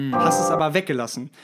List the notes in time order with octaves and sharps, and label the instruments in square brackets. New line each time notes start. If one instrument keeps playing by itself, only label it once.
[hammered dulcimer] G2 F3 G4